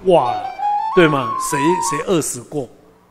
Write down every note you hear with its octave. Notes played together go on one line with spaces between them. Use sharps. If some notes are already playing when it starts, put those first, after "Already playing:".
F#5
G5
G#5
A5
C#6
C#6
C#6
C6
B5
A#5
C#6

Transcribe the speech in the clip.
哇，对吗？谁谁饿死过？